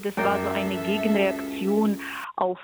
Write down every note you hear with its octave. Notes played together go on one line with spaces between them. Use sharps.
C#2 F#2 A4 A#4 D5 E5 G5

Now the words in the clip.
das war so eine Gegenreaktion auf